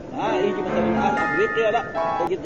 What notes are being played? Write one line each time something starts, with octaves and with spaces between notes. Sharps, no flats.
D4 D#4 F#4
G#1 C#2 A3 C5
C#3 A#3 G#5 F6
D#6 F6 A6 A#6 C7
E5 G5 G#5 B5 C#6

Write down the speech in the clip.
ها يجي مثلا أهل أفريقيا لا تجد